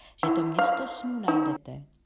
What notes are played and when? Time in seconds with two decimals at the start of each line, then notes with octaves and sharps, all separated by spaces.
0.23 E4
0.59 F5
1.28 D#4